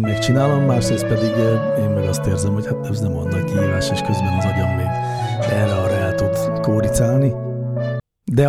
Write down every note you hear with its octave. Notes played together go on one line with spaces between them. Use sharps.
A2 E5
A2
A3 C#5
F#3
A2 B4
A2 C#5
A2 D5
A2 D5
A3 C#5
D3
D3
D3
D3 B4
A3
A3
A3
C#3
C#3
A3
A3
E3 B4
C#3
B4
C#3 C#5
A3
F#3 G#5
B2 A5
F#3 G#5
B2 E5
B2 E5
B2
B2 G#5
B2
G#5
A2 F#5
A2 D5
A2
C#5
A2
A2 C#5
E3
E3
A2
A3
A3
B2
B2
B2
A3
B2
B2
A3 D5